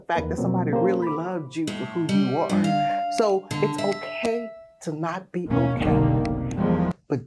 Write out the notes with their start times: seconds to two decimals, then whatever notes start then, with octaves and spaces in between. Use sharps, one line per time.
0.15 E2 D#3 A#3 B4
0.38 B2 F3 F#3 A#3 C4
0.73 A#3 C#4 G4 A4 C5
1.02 B5 D6
1.67 A2
2.09 G3
2.49 G2
2.64 F5
3.51 D3
3.78 E5
5.47 D#2 B2 A#3 C#4
5.77 F1 B1 D3 D#3 G3 A#3
6.21 B1 C3
6.56 E2 D#3 F3 G3 G#3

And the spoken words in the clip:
fact that somebody really loved you for who you are. Mm. So it's okay to not be okay, but